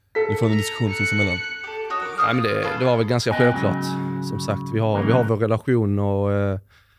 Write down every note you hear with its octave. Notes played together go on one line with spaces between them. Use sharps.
A4 B6
A#5
F#6 C#7
G4 A4
F#4 C#5 D#5
A#4 D6
C5 D#6 F6
F4
C#4 F4 A4 B4
B3 B4 D#5 G5 G#5
G#2 C#3 F#3
F#2 C#3 E3 A#3 A#4